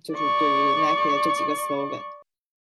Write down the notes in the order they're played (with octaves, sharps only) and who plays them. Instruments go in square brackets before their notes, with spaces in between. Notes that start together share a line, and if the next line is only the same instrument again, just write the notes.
[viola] D5 C#6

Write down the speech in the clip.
就是对于 Nike 的这几个 slogan。